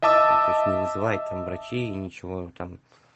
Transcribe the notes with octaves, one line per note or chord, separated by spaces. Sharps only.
D#5 E5 A5 D6 E6